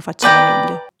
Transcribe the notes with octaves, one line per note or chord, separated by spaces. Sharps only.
B4 D5 G5 A#5